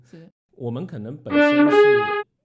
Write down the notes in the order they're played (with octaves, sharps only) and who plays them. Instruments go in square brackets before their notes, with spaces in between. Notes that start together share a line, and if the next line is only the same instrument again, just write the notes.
[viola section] D4
G#4